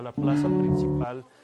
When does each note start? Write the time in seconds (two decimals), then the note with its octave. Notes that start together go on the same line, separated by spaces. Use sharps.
0.17 D3
0.43 F#3
0.68 D2